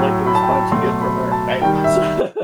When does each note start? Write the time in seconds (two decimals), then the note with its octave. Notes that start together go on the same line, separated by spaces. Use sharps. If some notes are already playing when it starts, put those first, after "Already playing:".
Already playing: A2 F#3 A3 G5
0.27 B5
0.35 A5
0.43 G5
0.51 A5
0.71 B2 F#3 A3 C6
1.01 B5
1.32 A5
1.62 D#3 G3 G5
1.84 E5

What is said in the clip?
like the response you get from her. Hey. So,